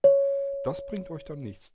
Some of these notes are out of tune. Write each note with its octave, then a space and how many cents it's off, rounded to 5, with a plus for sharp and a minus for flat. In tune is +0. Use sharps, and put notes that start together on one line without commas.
C#5 +0